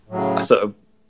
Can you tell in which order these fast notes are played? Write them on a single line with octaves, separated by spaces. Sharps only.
A2 F#3 C#3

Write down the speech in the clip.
I sort of